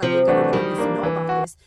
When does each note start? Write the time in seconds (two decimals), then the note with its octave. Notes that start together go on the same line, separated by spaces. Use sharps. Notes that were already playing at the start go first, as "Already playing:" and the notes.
0.03 C3 F3
0.28 E3 A3 D4 F#4
0.53 D#3 G3
0.78 A#3 D4
1.03 E3
1.29 F#4